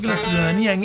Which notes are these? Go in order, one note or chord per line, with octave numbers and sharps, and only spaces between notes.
F3
G#3
A3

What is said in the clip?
que la ciudadanía, en,